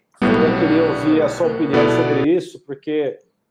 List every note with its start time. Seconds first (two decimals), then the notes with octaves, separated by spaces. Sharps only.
0.22 B1 A2 G3 B3
1.73 B2 B3 E4 A4 D5